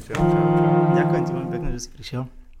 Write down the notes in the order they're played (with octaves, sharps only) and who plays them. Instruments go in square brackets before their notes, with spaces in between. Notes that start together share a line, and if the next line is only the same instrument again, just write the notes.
[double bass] D#3 F3